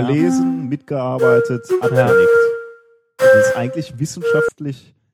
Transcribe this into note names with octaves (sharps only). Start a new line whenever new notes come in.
C4
A#4
F#4
A#4
C5
A#4
C5
A#4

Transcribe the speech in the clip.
gelesen, mitgearbeitet, abgenickt. Also ist eigentlich wissenschaftlich